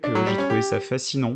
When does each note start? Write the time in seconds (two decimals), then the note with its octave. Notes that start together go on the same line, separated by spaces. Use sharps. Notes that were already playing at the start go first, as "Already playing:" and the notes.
0.04 D4
0.15 F#3
0.27 G3
0.38 C#4
0.50 G4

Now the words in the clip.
que j'ai trouvé ça fascinant.